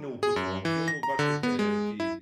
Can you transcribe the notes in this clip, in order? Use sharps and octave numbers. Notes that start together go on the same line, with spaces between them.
G#4
F#2
E3
A#6
A#5
D3
B3
G#3
E4